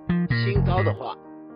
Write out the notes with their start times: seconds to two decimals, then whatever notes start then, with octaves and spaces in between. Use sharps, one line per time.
0.09 F3
0.30 A#2
0.55 F1
0.77 G#2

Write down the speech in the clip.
新高的话，